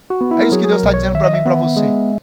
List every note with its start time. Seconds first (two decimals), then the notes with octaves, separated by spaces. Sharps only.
0.10 F#4
0.21 B3
0.31 E4
0.42 A#4
0.52 F#3 G#4
0.64 G#4
0.73 A#4
0.83 B1
0.94 C#5
1.14 D#3 E5
1.24 D#5
1.33 E5
1.46 B3
1.76 G#3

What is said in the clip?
É isso que Deus está dizendo para mim e para você.